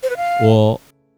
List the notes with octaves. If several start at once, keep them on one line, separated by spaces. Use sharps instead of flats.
C5
B4
F5